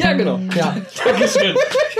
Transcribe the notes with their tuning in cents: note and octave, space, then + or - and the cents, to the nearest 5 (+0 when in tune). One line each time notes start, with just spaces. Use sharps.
F#3 +15